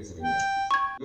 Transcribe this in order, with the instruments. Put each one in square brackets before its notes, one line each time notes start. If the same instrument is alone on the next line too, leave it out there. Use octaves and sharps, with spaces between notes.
[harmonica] G5
[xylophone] C#6 G#6